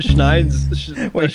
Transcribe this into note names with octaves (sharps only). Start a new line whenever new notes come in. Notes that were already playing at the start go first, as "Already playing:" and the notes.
C#2